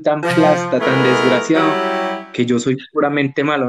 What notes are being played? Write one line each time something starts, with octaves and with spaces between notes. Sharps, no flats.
F3
E3 G#3 A3 B3 A#4
F#3 G3 C#4 E4 G4